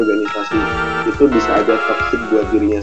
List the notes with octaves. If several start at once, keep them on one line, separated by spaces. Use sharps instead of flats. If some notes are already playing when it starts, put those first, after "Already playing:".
F6
G#5 A#5 E6
E2 A#3 G4 A4 D5 F6
A3 E4 F#4 A#4 C5 E5
F4 G#4 D5 E5 F5
F#3